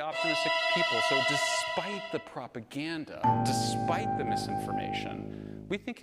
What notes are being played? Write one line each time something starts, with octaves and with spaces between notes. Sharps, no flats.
E5 F5 B5
G#1 A#2 G5 A5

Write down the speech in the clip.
optimistic people, so despite the propaganda, despite the misinformation, we think